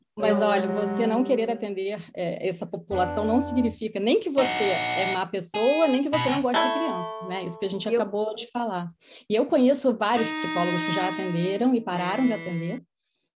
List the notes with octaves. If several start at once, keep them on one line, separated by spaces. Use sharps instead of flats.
F#3 G#3 G4 C#5
F2 B3 D4
D#4 F#4
G#4
B2
C#2
A3 E4
D#4
E3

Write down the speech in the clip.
mas olha, você não querer atender é, essa população não significa nem que você é má pessoa, nem que você não gosta de criança, né? Isso que a gente eu... acabou de falar. E eu conheço vários psicólogos que já atenderam e pararam de atender,